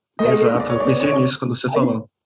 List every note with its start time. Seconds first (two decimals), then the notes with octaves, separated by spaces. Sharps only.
0.19 D#3 G#3 B3 D#5
0.60 D5
0.70 C#5
0.80 D5
1.00 C#5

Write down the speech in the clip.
E Exato, aí, eu pensei nisso quando você falou.